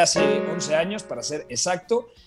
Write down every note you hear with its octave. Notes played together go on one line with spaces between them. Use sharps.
F#3 G#3 C#5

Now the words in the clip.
hace 11 años, para ser exacto,